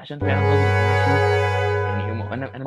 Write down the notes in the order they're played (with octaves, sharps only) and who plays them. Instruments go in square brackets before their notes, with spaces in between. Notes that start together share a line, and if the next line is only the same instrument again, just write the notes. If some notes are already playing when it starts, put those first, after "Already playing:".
[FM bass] G2 [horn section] G#4 B4 [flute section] A#4 C#5 F#5